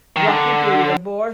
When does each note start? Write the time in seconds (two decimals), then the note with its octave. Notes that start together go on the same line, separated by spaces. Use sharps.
0.16 D#3
0.27 D3